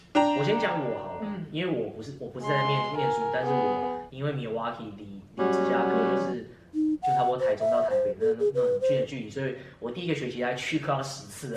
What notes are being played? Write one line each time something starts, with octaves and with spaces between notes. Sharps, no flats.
D4 G5 A#5
G#3 C6
A#4 G#5
B3 G#4
F#3 G3 C#4 F#4
D#4
F#5
C5
E5
C5
A4
G#4
B4
C5